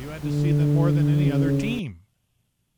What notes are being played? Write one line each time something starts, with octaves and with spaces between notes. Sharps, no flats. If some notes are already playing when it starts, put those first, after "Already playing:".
D3
C#3